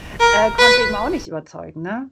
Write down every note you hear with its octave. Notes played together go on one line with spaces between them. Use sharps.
A#4
B4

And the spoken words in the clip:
äh, konnte eben auch nicht überzeugen, ne?